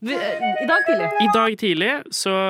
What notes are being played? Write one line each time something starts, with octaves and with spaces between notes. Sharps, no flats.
F4
D#5
F#5
D#5
G#6
E5
G#4
G#5
D#6